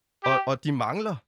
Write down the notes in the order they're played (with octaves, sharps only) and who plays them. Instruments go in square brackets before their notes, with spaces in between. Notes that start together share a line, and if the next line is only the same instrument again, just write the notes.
[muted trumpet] G4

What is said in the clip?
Og, og de mangler.